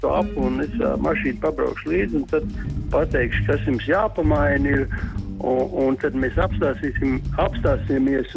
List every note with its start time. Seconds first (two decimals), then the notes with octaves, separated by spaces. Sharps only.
0.09 A#3
0.16 G#3
0.38 G#3
0.67 G#3
0.73 A#3
0.84 G#3
0.95 G#3
1.07 G#3
1.98 A#3
2.42 G#3
2.54 G#3
2.65 C#3
2.76 D#3
2.88 C3
2.99 C#3
3.10 C3
3.22 A#2
3.33 G#2
4.24 G2
4.35 F2
4.46 G2
4.57 G#2
4.69 G#2
4.92 F2
5.03 F2
5.15 G2
6.06 G2
6.20 F2
6.36 G2
6.50 G#2
6.97 A#2
7.11 C#3
7.26 C#3
7.41 C3
7.53 A#2
7.63 G2